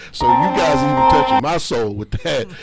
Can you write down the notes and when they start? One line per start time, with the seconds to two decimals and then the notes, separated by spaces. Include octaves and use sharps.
0.21 A#5
0.29 C4 A5
0.40 D4
0.49 C4
0.97 A#5
1.07 A5